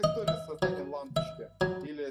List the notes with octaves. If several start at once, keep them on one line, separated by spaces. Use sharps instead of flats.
D#5
E5
F#3
E5
F#3